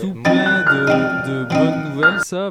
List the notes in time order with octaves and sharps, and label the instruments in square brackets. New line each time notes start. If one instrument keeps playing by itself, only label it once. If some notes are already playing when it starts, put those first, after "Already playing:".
[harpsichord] F3 C4 D#4 [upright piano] A6
[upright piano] F#6
F6
[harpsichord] F3 C4 D#4
F3 C4 D#4
[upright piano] F6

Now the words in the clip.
tout plein de, de bonnes nouvelles, ça.